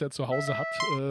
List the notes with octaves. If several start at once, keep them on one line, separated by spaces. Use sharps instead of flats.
E5
E5
C6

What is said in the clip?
er zu Hause hat, äh,